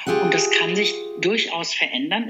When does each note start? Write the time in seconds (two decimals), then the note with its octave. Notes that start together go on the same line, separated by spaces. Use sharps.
0.06 F4 G4 G#4 E5 F#5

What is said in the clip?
Und das kann sich durchaus verändern.